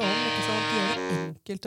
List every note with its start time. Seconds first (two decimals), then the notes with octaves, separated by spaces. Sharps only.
0.02 D#3 D5 F5
0.95 F#2